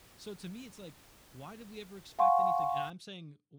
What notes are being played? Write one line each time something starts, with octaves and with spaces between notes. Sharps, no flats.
F5 F#5 G#5 C6 C#6